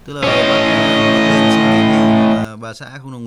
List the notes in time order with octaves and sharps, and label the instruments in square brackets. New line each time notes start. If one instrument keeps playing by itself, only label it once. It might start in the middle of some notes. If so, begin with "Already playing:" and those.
[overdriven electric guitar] A2 C#4 [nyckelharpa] D#5